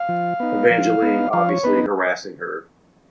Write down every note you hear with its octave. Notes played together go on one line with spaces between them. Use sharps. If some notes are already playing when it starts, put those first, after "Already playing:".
Already playing: F5
F3
B3 D#4
F3
B3 D#4
F3 F5
C#5
B3 D#4 B4